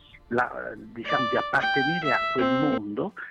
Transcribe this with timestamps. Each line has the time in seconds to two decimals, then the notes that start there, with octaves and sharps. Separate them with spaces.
1.05 D5
1.60 G5
2.04 E5
2.38 C4